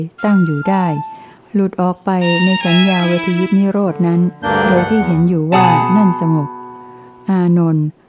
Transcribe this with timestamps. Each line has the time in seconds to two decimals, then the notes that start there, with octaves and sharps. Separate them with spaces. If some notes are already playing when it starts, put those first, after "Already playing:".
0.18 F6
0.64 A5
2.22 A#5
2.62 E5 G#5
3.01 E4
3.85 D3
4.43 D2 G2 A#3 D4 G6
4.77 F#5
4.98 E2
5.52 B2 G#4 F#5 G#5 A5